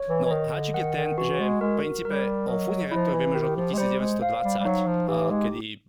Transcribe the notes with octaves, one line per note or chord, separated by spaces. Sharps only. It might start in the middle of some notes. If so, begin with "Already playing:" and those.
Already playing: C#5
E3
E3
D#3 D#5
D3
D#3 F#5
D#3
E3 F#4
G#3
G#3 A#4
G3 A#4
F#3 D#5
F3 E4
E3
D#3 G4
F3
G#3
G3 C5
G#3
F5
G3
G3
F#3 D#4
F3
E3 G4
G#3